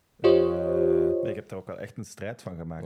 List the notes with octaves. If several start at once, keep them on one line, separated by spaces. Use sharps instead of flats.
F4 G4 C5 C#5 D#5